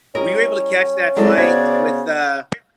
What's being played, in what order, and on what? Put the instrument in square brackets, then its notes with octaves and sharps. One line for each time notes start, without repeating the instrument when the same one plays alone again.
[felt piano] G3 [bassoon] C#4 [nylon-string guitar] E4 A#4 D#5
[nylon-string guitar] F#3 G#3 A4 [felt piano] C4 E4 [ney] D5
[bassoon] C#3 [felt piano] B3 C5 G#6 [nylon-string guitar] D#4 F#4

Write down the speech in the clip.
were you able to catch that fight with uh,